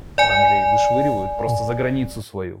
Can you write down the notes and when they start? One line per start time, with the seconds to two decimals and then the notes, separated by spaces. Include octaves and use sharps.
0.18 D5 G#5